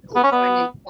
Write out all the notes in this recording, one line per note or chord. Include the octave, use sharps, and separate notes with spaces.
B3
C#4
B3